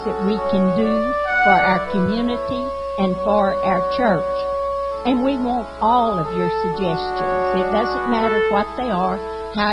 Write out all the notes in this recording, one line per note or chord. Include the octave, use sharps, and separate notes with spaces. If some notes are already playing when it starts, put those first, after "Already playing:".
Already playing: G#3 C#4 F#4 A4
C#5
D5
A3 E4 F#5
D5
B4
C#5
B3 D4 F#4 C#5
G#3 C#4 E4 A4
G#4
A4
G#3 D4 F#4
C#5
D5
B4
A4
A3 E4 G#4
A4